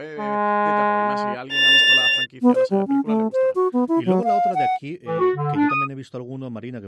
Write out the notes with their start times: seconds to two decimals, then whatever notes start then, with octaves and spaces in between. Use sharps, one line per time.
0.20 G#3
1.54 A6 F7
2.42 B3
2.55 C5
2.71 G3
2.88 C#4
3.06 A3
3.33 C5
3.55 F#4
3.73 B3
3.89 E4
4.06 F#3
4.24 F5
4.54 F#5
5.06 E3
5.19 F#4
5.36 D3
5.56 D4
5.69 D#6